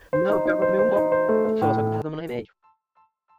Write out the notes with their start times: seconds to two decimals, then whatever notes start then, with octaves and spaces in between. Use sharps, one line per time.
0.13 C5
0.29 D#4
0.45 D#4
0.62 C5
0.79 C5
0.96 D#4
1.12 C5
1.29 A3
1.45 A3
1.61 A2
1.77 A2